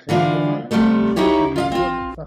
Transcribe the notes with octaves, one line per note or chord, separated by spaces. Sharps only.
D3 E3 D4 F4 C5
C3 F3 G3 A3 B3
D#4 E4 F#4 G4 C#5
F4 D#5 F5
C4 F4